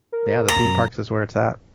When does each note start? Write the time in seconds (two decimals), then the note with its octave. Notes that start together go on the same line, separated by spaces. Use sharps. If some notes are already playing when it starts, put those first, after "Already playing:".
0.12 A#4
0.48 A#5
0.64 F#2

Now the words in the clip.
yeah, the theme parks is where it's at.